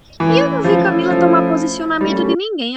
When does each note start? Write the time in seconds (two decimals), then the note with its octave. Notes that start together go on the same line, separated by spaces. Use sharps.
0.19 E3 A3 C#4 E4
0.64 F3
1.11 F3
2.01 A#2 F#3 G3 A3 C#4